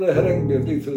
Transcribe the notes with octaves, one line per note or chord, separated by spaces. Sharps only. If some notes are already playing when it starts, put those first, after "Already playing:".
D#1 G#4